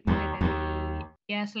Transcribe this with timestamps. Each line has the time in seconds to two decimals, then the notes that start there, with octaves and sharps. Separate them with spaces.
0.07 D#2
0.41 D#2